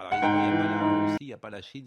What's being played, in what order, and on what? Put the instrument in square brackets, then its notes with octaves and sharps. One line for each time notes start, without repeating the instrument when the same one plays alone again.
[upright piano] F#5
G#2 G5
E3
G#2